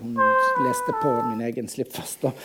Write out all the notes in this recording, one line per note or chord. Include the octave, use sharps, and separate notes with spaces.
C5
B4
A4